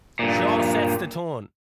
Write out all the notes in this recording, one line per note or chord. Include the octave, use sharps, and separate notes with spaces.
G2 A#2